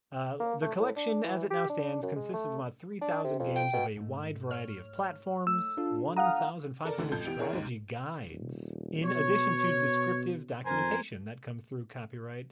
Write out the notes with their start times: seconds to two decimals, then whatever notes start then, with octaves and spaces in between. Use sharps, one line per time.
0.40 A#3
0.62 A3
0.80 A2
0.96 D4
1.23 E3
1.50 G4
1.69 D4
2.03 F#2
2.16 G#3
2.34 A3
3.01 D4
3.24 C3
3.39 F2
3.56 G5
3.73 B2
3.97 G#2 A3
4.50 C#5 F6
5.47 A3 E6
5.77 D4 F4 A4
6.17 F5 F#5 A#5 D#6 F6
6.85 A4 A#4 D5
6.98 D2 D3 D#3
7.12 A1 F2 A4 G6 G#6
7.25 E3 B3 G4 D7 F7
7.38 D4 E4 G#4 A#4 C#5
7.53 D#2 G#2
8.30 D#1
9.04 B2 C#5
10.65 F2 A#4 C5 G#5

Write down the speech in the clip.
Uh, the collection, as it now stands, consists of about 3,000 games of a wide variety of platforms, 1,500 strategy guides, in addition to descriptive documentation that comes through copyright